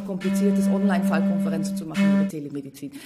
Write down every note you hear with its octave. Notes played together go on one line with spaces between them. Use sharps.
G3
G3